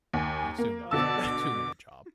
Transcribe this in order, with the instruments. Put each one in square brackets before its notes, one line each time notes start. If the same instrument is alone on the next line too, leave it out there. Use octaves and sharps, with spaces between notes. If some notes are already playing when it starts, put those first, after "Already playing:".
[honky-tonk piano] D#2 G#5
A#3
[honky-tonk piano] B2 D3 E6 [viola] D5 A5
[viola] D6